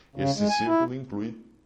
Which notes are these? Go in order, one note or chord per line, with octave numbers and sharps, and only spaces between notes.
C#3
G#3
G#5
E4